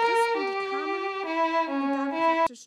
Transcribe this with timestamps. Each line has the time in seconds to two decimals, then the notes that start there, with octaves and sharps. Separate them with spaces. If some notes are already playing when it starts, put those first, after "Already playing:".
Already playing: A#4
0.38 G4
1.26 E4
1.69 C#4
2.13 E4